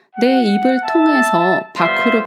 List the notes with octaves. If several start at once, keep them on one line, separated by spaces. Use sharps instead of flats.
F#5
E5 A5
G3 B3 F4 C5 E5 C6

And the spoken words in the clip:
내 입을 통해서 밖으로